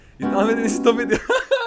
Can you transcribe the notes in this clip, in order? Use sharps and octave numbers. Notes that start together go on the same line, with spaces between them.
G#3 B3 C#4 F#4 G4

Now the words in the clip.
I, a nisi to vidio.